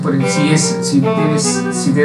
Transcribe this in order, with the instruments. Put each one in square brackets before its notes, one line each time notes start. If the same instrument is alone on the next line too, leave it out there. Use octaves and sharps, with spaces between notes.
[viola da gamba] G3 [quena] B4
[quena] C5
A#4
A#4
[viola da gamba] A3 [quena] A4
[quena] G#4
A4
[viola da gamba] B3 [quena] G#4
[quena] G4
G4
F#4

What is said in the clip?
por si, es, si, debes, si te